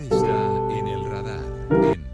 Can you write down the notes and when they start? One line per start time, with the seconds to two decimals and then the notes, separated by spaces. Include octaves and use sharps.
0.11 B2 G3 A4
1.70 C#3 E3 G3 A#4